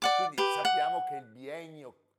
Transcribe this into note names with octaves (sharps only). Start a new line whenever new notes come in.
D5 F#5 D6
G4 B4
F#5